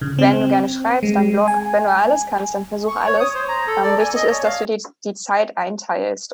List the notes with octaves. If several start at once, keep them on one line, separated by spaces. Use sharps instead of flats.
C#3
C4
G#3
G#5
C#6
C#5
D#6
C5
A#5
A4
D5
G#5
D#5
C#5
F5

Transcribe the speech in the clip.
Wenn du gerne schreibst, dann Blog. Wenn du alles kannst, dann versuch alles. Ähm, wichtig ist, dass du die, die Zeit einteilst.